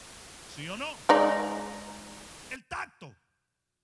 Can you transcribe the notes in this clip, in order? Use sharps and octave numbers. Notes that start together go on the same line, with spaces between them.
G#3 D#4 D5